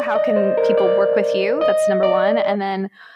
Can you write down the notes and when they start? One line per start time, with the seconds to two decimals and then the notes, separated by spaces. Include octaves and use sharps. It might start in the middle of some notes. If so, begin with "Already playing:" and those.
Already playing: D5
0.15 D#5
0.36 C5
0.57 A#4
0.77 D5
1.61 D#5
2.03 D5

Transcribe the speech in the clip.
How can people work with you? That's number one. And then